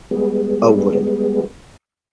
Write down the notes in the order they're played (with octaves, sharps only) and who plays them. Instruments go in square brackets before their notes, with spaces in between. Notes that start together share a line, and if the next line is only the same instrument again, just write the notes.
[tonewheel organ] G3 G#3 B3